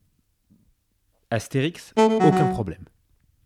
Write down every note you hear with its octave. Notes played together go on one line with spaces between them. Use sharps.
A3
A3
F#3
F#3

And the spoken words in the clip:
Astérix, aucun problème.